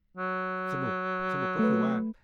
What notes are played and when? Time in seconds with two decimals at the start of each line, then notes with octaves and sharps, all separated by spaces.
0.17 F#3
1.59 A3 B4